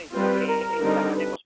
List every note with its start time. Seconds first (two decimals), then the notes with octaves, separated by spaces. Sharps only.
0.12 G3 C4 F4 B4
0.46 A#4
0.81 D3 G3 C4 D#4
1.15 B4